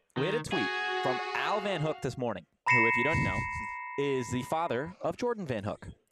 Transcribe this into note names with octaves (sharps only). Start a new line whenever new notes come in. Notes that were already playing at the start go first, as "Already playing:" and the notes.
D#3
F#4 G#4 G#6
F5
A#5 B5 A#6 C7 C#7 E7